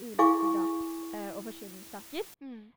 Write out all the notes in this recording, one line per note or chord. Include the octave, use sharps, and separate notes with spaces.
E4 G#4 F5 G#5 C#6 D6